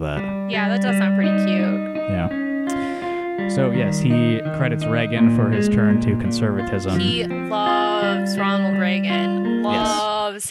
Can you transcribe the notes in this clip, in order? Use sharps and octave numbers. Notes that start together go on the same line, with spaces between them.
G3
G3
G3
D#4
D#4
D#4
C#4
F4
F4
G3
D#3
D#4
D#3
D#4
A#2
G#3
A#2
A#2
F4
F3
C4
F4
G3
G3
G3
F4
A#3
D#4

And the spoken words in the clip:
that. Yeah, that does sound pretty cute. Yeah. So yes, he credits Reagan for his turn to conservatism. he loves Ronald Reagan, loves